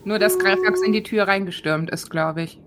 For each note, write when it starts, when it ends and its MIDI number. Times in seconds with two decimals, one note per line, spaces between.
0.17 0.93 66